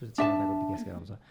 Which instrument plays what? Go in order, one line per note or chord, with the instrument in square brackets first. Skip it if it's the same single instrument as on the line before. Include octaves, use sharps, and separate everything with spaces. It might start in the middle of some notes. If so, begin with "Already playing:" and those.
[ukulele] D4 E5 A5